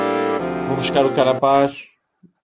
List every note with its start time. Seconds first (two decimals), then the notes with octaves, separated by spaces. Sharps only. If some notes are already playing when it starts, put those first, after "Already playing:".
Already playing: A2 G3 A#3 D4 A4
0.37 D2 C3 F3 C4
1.00 A#2 G3 C4 F4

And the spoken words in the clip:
Vou buscar o Carapaz.